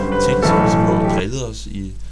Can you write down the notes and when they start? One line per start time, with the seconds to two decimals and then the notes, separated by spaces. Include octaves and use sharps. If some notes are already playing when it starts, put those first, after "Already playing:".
Already playing: G1 F#2 D3 G3 B4 C5
0.12 B4
0.42 B1 A2 E3 A4
1.04 G4